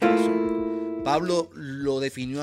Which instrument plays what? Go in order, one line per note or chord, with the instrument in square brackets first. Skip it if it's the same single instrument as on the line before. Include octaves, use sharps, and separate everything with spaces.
[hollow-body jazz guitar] A3 A#3 E4 F4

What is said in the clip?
corazón. Pablo lo definió